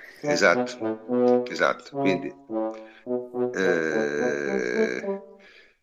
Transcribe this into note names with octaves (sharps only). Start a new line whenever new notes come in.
D3
B2
A2
B2
C#3
A2
B2
B2
B2
A2
B2
G3
A3
G3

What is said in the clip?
Esatto, esatto. Quindi, eh,